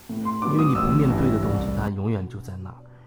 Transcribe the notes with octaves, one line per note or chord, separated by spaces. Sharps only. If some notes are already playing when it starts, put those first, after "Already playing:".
A2
C6
F#3 B3 D4 D6
D#6
A1 E6
G2 E3
C2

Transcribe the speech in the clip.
因为你不面对的东西，它永远就在那，